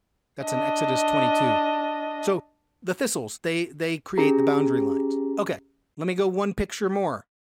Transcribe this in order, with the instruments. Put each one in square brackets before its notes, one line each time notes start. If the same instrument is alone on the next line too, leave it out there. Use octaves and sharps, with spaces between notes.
[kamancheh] D4 D#5
[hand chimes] C#4 G4 G#4 A#5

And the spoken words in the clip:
That's in Exodus 22. So the thistles, they, they create the boundary lines. Okay, let me go one picture more